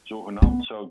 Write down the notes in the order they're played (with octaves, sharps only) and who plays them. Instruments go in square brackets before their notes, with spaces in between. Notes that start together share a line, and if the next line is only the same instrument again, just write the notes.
[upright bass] B3